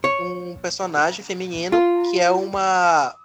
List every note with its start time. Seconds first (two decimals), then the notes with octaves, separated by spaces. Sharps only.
0.04 C#5
1.72 F4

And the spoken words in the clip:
um personagem feminino que é uma.